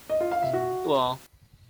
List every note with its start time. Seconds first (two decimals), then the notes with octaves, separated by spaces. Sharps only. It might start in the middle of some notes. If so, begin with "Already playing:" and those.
0.10 D#5
0.21 F4
0.31 F5
0.42 E5
0.53 F#4